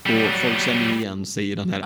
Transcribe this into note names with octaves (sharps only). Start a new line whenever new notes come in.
F#3 G3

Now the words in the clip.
Och folk känner ju igen sig i den här Ja.